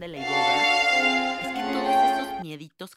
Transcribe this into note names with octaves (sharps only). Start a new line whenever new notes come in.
D4 F#4 A4 F5
C4 F4 G#4
A3 C#4 F4 G#4 F#5
G5